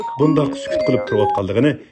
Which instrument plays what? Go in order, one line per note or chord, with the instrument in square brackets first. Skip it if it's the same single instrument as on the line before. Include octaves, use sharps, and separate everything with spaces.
[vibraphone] A#5
C#4
C#5
D#5
C5
G4
G#5